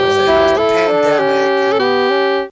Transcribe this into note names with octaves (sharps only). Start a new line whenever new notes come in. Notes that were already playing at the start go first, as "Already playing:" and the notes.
Already playing: G4
E4
E4 A4
D4
C#4 G4
A4
B3 G4
C#4